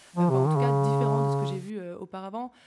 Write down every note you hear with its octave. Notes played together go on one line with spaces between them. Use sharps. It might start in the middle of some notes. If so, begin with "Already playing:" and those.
F3
C3
D#3
C#3